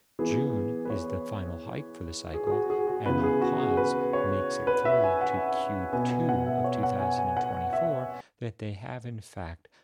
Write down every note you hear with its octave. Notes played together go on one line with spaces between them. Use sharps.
E3 B3 G#4
B4
C#5
G#4
G#4
F#4
G#4
F#4
C#3 E3 B3 B4
G#4
F#4
G#4
B4
C#5
B4
E5
G#5
F#5
B2 B3 G#5
G#5
F#5
E5
C#5
F#5
G#5
G#5
F#5
E5